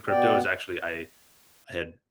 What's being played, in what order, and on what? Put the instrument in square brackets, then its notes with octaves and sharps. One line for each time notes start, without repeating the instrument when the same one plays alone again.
[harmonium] B2 B3 D5 G5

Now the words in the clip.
crypto. Is actually I, I had